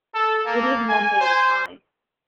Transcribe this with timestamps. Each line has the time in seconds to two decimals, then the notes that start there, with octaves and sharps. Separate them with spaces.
0.14 A4
0.46 A#3
0.88 G#5
1.20 C5